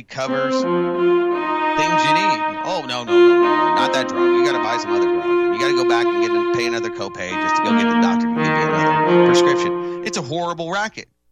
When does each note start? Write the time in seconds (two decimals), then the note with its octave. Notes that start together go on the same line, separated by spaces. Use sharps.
0.26 C4
0.62 F3
0.97 F4
1.32 D#4
3.08 F4
3.43 D#4
3.78 C4
4.13 F4
4.49 D#4
4.84 F4
5.19 F4
5.54 F4
7.30 D#4
7.66 A#3
8.36 D#3
8.70 D#3
9.06 F3